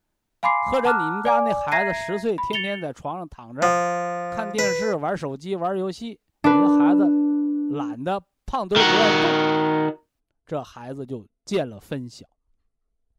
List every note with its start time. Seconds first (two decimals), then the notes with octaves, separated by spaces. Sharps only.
0.43 F5 G#5 B5 C6 D6 C7
0.85 F#5 A5 A#5 D6 F6 F#6
1.25 D5 G#5 D6
1.72 E5 A#5 G#6 A#6 C7 D#7
2.38 B5
2.53 A6 C#7 F7 G7
3.62 F3
4.59 B4
6.44 D4 B4
8.76 D#3 F#4